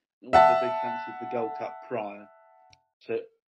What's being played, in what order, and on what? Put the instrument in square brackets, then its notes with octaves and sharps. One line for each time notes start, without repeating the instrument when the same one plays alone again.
[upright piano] E5 F#5 A5